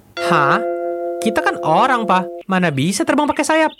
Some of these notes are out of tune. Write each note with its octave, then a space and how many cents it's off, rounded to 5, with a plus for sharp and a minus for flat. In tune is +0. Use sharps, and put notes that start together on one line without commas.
F4 +0 C5 -30 F5 -40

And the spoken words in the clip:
Hah? Kita kan orang, Pah. Mana bisa terbang pakai sayap?